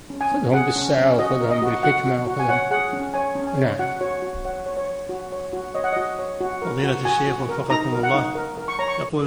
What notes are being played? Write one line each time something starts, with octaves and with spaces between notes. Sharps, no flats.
C#4
G#5
C#4
G#4 F#5
C#4
C#4
F#4 D#5
A#4
D#5
F#4
F#4 F#5
F#4
F#4
G#5
C#5 F#5
G#4 F#5
C#4
C#5 G#5
C#4
G#5
C#5
F#4 F#5
F#4 C#5
F#4
C#5 F#5
C#5
C#5
C#5
F#4
C#5
F#4
C#5 D#5
F#5
F#4 D#5
C#5
F#4
A#4
F#4
F#4 G#5
F#4
A#4
D#4 A#5
A#4
F#5
D#4
A#4
A#4
C#6
C#5 A#5
C#6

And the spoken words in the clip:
خذهم بالسعة وخذهم بالحكمة وخذهم. نعم. فضيلة الشيخ وفقكم الله. يقول